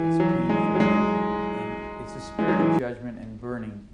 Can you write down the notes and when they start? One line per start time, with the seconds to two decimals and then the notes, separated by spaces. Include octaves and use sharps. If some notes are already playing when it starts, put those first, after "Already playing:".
Already playing: E3
0.20 F#3
0.49 G#3
0.75 F#3
0.80 G#3
2.39 G#3
2.48 F#3
2.60 E3